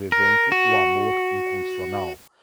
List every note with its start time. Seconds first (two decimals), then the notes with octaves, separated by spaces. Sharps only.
0.12 A#4
0.52 F#4